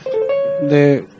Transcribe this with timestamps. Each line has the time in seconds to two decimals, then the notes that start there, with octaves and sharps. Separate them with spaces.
0.06 C5
0.14 A4
0.22 C5
0.29 C#5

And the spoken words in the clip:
で、